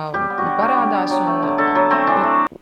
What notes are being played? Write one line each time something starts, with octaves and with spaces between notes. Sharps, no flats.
G3 G4
B3
F#4
D3
D3 G4
G3
B3
F#3
A3
D3
D3 A4
F#3 B3
A3 C4
E3 D4
A3